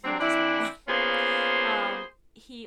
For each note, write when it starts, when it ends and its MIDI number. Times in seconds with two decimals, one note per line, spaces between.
0.04 0.16 54
0.04 0.16 60
0.04 0.16 62
0.20 0.66 52
0.20 0.66 60
0.20 0.66 62
0.20 0.66 64
0.88 2.01 58
0.88 2.01 59
0.88 2.01 61
0.88 2.01 65
0.88 2.01 68
0.88 2.01 72